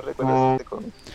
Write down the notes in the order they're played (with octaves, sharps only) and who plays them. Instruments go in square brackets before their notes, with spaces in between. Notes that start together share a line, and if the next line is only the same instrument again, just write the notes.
[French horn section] C3